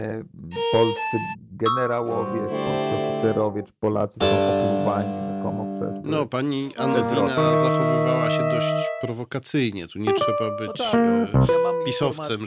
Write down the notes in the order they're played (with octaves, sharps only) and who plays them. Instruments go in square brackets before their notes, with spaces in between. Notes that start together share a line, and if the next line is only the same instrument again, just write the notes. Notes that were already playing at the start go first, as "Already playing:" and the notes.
[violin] A#4
A5
[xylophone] C#6 D#6 E6
[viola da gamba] G2 [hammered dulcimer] F#4 C5
[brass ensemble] D3 A3 [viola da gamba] E4 C5 D5 [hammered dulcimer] F#4 G4
[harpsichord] G2 D3 A5
[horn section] G3 [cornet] A#3
[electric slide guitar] D#3 [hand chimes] A#4 C#6 [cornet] D#5 [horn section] E5
[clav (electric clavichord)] G4
D5
A#3
C2
B4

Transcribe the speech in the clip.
polscy generałowie, czy polscy oficerowie, czy Polacy są opluwani rzekomo przez. No, pani Anodina zachowywała się dość prowokacyjnie. Tu nie trzeba być no tak, no, e, ja pisowcem,